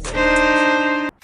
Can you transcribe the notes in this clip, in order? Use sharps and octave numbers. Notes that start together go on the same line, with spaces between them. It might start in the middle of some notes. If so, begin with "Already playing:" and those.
D4 D#4 C5